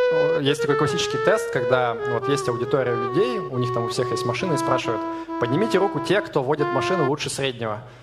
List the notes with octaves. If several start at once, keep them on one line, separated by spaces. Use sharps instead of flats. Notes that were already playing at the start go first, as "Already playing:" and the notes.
Already playing: B4
A#4
A#4
A4
G#4
A4
A#4
B4
A#4
G#4
G4
F#4
G#4
G4
F#4
G4
F#4
G4
F#4
F4
E4
E4
E4
F4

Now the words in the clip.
есть такой классический тест, когда вот есть аудитория людей, у них там у всех есть машины, и спрашивают, поднимите руку те, кто водит машину лучше среднего.